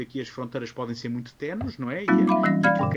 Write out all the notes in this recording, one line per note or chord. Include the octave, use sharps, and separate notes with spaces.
F#3 G3 A#3 C4 D#4 F4
E5 F5 B5 D6
E3 G3 C#4 A#6
D5 F5 B5 F6 G#6
G2 B2 D3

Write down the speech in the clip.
aqui as fronteiras podem ser muito tenues, não é? E, a, e aquilo que